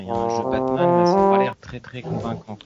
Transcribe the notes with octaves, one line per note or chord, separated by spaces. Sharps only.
A#2
C3
F3
G3